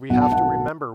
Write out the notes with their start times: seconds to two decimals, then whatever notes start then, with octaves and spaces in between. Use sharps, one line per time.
0.10 B1 B2 F#3 F#5
0.21 A5
0.32 F#5